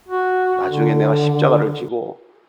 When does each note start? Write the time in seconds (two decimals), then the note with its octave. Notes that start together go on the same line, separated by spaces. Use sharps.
0.08 F#4
0.64 D3